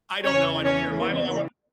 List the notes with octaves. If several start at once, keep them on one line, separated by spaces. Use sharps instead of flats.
E2 C#3 E3 C#4 C#5
C#4 C#5